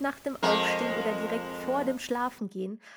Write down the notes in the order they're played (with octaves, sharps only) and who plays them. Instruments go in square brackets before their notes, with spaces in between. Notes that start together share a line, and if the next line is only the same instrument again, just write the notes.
[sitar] F2 G#3 A#4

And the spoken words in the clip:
nach dem Aufstehen oder direkt vor dem Schlafengehen